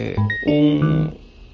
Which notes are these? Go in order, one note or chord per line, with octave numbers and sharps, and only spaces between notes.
G#2
A#6
D4
D#3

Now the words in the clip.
un,